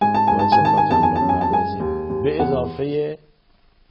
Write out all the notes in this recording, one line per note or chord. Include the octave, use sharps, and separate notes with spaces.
G#2 G#5
A5
G#2 G#5
A5
G#5
D#3 A5
G#5
E2 A5
G#5
A5
F#2
G#5
A5
G#3 G#5
D#2
D#2
E2 F#5